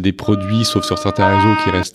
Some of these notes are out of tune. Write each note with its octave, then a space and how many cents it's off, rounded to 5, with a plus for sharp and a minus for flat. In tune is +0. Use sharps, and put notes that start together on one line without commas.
D#4 -40
D#4 +5